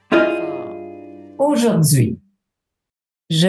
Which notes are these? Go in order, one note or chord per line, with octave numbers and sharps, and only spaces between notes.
G2 E4 F4 G#4 D#5